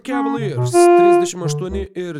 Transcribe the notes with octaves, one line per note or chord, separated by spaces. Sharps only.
C#4
C#3
B2
F4
D3
C#2